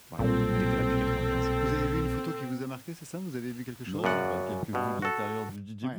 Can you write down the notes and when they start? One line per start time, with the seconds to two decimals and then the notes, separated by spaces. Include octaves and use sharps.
0.19 B1 A#2 F#3 G3 C4 A4
4.04 F#2 C#3 D5 F#5
4.73 G2 B2
5.02 F#4 A4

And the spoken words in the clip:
Voilà, elle était là depuis 95. Vous avez vu une photo qui vous a marqué, c'est ça? Vous avez vu quelque Non, chose? j'ai pas quelques vues de l'intérieur du DJ Ouais.